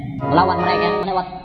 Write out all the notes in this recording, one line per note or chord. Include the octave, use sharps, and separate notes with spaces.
F#2 C#3 F4 D#5 F5 B5
G#2 F#4 G#4 D5 D#5 A#5